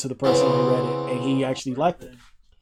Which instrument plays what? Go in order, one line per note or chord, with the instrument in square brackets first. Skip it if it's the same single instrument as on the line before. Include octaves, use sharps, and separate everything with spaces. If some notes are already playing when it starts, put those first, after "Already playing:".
[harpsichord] C#3 E3 B3 C4